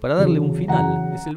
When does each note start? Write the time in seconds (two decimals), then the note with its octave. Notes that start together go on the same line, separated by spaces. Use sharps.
0.17 E2 C#3 F#3
0.68 E2 C#3 F#3 F#5 A#5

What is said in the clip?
para darle un final. Es el